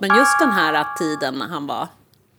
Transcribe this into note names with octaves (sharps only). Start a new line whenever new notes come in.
G#5 C#6 D6 F6 G#6